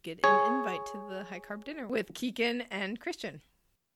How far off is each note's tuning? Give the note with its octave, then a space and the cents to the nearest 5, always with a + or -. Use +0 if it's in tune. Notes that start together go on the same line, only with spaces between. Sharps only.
G#4 +0 C#5 +0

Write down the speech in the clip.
get an invite to the high carb dinner with Kikkan and Christian.